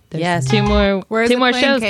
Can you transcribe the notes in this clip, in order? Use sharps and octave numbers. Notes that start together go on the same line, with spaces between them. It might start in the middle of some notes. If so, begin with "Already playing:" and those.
C3
G#4
B1 C6